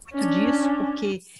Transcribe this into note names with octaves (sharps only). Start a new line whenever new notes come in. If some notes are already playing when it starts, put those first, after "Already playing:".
C#4 D4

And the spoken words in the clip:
muito disso, porque